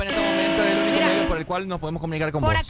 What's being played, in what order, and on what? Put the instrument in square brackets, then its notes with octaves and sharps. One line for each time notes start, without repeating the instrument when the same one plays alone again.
[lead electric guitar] C#4 E4